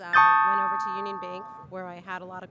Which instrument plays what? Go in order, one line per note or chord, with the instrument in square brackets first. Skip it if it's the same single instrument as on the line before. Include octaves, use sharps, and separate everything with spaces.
[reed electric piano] A5 C#6 D#6 G6 A6